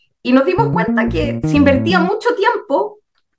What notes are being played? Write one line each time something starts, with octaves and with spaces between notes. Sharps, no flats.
C#3
F3
A#3
A#1
A#2
D#3
F#2
A2
F#3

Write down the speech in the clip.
Y nos dimos cuenta que se invertía mucho tiempo